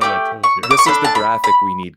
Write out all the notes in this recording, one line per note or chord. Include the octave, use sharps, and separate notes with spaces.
A3 D4 G4 D6
C#6
E6
D6
C#6
D4 A4 B5
A5
B5
B5